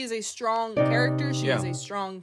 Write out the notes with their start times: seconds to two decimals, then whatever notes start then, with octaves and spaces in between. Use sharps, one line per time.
0.77 C3 D#4 D5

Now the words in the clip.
is a strong character. She is a strong